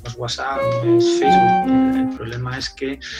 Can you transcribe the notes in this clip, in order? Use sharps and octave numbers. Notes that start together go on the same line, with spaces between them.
C#5
F4
F#3 G5
C4